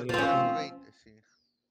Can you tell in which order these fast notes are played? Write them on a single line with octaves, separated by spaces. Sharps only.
F3 C4 C#4